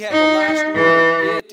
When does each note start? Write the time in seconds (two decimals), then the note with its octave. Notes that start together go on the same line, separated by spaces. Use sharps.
0.11 D#4
0.76 E3